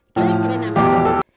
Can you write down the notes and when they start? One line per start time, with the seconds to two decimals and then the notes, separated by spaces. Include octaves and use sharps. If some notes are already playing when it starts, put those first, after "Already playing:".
0.16 A2 F3
0.76 E2 B2 G4
1.05 A4